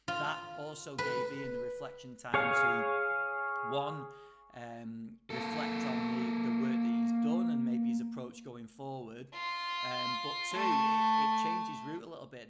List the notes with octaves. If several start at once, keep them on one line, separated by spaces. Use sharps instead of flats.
F4
B4
G#4 C#5 F5
A#3 A4
F4
A3